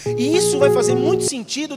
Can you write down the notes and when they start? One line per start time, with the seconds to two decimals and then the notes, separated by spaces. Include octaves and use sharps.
0.06 A#2 G#4
0.34 F3 G#4
0.52 F#4
0.62 A#2 G#4
0.89 A#2 F#4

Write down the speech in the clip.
E isso vai fazer muito sentido